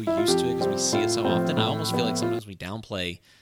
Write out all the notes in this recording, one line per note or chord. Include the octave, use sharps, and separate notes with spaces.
E4
F4
F2 G4
C3 G3 C4
A2 F4
F3 A3 C4
A2
F3 B3
F4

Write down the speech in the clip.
used to it because we see it so often. I almost feel like sometimes we downplay